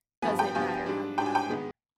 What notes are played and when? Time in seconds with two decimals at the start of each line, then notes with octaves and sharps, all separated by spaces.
0.22 G2 F3 B3 G#5
0.39 G5
0.55 G2 F3 B3 G#5
0.86 G#2 G3 D4
1.18 G#2 G3 D4 G5
1.26 G#5
1.35 G5
1.49 D#3 G#3 B3